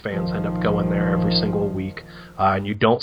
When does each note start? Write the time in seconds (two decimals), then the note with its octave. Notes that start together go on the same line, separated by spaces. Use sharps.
0.10 A#1 D#3 F3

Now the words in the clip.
fans end up going there every single week, uh, and you don't